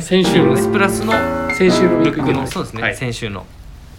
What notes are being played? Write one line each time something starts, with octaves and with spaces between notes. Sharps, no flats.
E3 G3 A#3
A2 F4 G4
E2 C#4 E6 F#6 A6 C7
C7
B2 G#3 D#4 E4
E2 C3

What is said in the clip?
先週のねプラスの先週のウィーククリーのそうですね、はい先週の